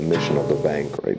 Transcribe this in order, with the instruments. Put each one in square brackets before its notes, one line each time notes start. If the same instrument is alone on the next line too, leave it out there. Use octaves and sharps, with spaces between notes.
[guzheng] B2 D3 G#3 F4 A5